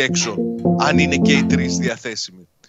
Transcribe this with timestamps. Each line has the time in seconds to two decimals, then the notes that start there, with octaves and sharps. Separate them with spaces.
0.09 F3
0.37 A#3
0.65 F3
0.93 F2
1.22 A3
1.50 F2